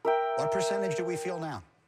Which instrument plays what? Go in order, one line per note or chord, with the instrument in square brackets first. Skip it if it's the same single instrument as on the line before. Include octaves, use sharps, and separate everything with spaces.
[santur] A#4 E5 G5